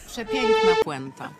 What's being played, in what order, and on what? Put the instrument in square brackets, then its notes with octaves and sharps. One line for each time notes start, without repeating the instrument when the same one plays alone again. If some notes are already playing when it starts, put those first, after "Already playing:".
[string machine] A4